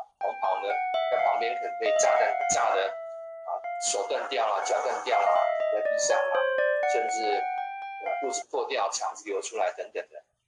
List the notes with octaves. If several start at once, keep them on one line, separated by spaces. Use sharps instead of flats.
G5
G5
F#5
E5
F#5
F5
D#5
E5
F5
F#5
F5
E5
F5
F#5
F5
D#5
E5
D#5
D5
C#5
C5
D5
F#5
F#5
F#5
G5
G5
G5
F5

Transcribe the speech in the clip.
同袍呢，在旁边可能被炸弹炸的啊手断掉了，脚断掉了，在地上啊，甚至啊肚子破掉，肠子流出来等等的